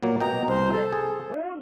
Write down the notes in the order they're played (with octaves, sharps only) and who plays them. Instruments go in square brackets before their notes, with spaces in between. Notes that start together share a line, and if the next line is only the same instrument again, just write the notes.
[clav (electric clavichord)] A#2 F#3 A#3
[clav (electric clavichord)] B2 D#5 G5 [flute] A#5
[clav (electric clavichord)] C2 [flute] C5
[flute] A4
[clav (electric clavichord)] G#4